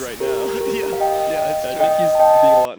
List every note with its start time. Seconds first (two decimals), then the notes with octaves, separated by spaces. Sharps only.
0.20 G4 A#4
0.61 G4 A#4
0.93 F5
1.00 D#5 G5
1.80 D#5 G5
2.15 A5
2.20 D#5 G5